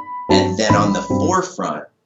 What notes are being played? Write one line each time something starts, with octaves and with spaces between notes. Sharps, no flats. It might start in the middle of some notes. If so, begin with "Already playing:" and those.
Already playing: B5
G2 F#3 C4 A5
A1 B5
G2 F#3 C4